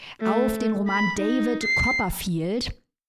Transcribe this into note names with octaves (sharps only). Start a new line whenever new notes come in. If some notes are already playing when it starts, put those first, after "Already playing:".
A3
B5
D#4
C7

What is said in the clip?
auf den Roman David Copperfield,